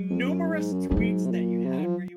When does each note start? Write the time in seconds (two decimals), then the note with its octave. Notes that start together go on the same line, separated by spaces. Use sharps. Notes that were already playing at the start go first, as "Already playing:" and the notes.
Already playing: F#3
0.10 F2
0.27 F#2
0.50 G#2
0.73 F#2
0.90 F#2 F3
0.96 G#2 F#3
1.25 C3
1.31 A#2
1.66 C3
1.79 D#3
1.83 F3